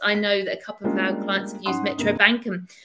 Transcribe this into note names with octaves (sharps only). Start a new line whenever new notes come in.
B6
G3 G#3 A#3 C#4 D4 F4
G#2 C#4 F#5 C6 D#6
G2 C3 A#3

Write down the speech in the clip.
I know that a couple of our clients have used Metro Bank, and